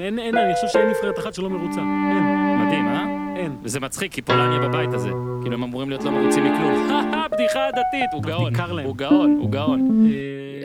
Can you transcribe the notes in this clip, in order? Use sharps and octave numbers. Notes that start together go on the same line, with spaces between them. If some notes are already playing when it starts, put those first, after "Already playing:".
B4 F5
A4 A#4 C5
G3 D4
B2
A3 D4 F4 G4 G#4
D#5
F#5
F#5
G#2
A#2
G2
D4
G#2
C4
A3